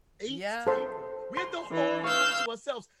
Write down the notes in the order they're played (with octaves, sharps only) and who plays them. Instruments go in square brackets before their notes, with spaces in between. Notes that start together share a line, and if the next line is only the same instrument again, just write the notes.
[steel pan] A4 C5
C6
[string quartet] E3
[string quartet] F5 E6 G6 [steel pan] C#6